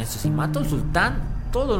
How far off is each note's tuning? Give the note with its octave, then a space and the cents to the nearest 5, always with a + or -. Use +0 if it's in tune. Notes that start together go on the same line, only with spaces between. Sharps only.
D#3 -40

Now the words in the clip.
eso, si mato al sultán, todos